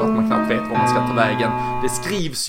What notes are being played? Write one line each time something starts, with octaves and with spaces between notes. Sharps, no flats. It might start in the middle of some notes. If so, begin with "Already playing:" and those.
Already playing: A3
D#4
B2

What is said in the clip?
att man knappt vet var man ska ta vägen. Det skrivs